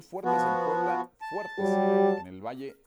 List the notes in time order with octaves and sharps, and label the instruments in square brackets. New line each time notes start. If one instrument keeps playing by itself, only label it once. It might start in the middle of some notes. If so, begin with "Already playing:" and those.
[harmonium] F3 B3 F#4
A5
[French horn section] F#3 G3 G4